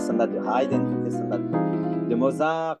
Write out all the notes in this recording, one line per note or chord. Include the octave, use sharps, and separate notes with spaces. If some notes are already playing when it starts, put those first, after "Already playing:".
Already playing: G#3 B3 D4 F4
G3
B3
C4
C#4
B2 G#3 B3 D#4
F#4
F4
E4
E3 G3 C4 D#4 F4 G#4
E4
F4
E4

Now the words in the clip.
sonates de Haydn, toutes les sonates de, de Mozart,